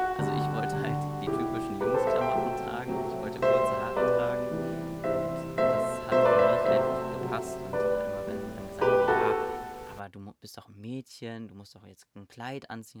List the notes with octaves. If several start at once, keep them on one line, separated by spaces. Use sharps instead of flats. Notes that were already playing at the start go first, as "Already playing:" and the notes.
Already playing: F#4
D3 G3
D3 G3
B2 G3 E4 G4
B2 G3 G4 B4
A4 C5
C5 E5
E5 G5
C3 F#3 A3
C3 F#3 A3
B2 G3 C5 E5
B2 G3 B4 D5
C3 E3 G3
C3 E3 G3 C5 E5
B2 F#3 A3 C5 E5
B2 F#3 A3 C5 E5
B4 D5
C5 E5
C3 F#3 A3 C5 E5
C3 F#3 A3
A2 G3 B4 D5
A2 G3
B2 A3 G4 B4
F#4 A4